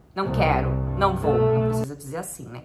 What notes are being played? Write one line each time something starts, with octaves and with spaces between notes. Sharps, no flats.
C2
G2
B1 A3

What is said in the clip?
Não quero, não vou. Não precisa dizer assim, né?